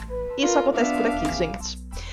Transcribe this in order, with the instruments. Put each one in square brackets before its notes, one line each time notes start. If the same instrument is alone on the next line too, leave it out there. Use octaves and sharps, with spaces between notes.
[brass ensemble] B4
[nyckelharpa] F4 A#4
[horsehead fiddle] B3 E5 [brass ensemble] D4 [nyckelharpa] F5 D6
[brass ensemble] C#3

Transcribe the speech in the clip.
isso acontece por aqui, gente.